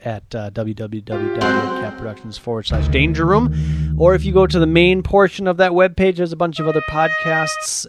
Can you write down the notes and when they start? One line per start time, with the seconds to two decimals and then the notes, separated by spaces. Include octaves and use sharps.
1.12 F4 G4
1.41 F#3 G#3 C4 F#4 C5 F#5
2.70 D2 D#3
6.58 D#5